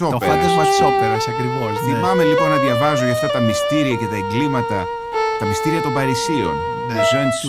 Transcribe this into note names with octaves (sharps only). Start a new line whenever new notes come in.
G4
A4
A#4
B4
C#5
D5
D#5
D5
A#4
A4
A4
A#4
E5